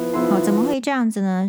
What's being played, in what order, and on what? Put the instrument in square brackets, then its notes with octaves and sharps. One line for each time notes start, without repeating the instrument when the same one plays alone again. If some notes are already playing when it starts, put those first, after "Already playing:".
Already playing: [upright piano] F3 B3 E4
F3 B3 E4 C6 E6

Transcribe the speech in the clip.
哦，怎么会这样子呢？